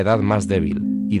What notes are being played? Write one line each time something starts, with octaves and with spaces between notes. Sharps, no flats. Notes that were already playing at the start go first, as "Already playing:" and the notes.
C4
G#3
G#3
C4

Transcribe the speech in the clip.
edad más débil y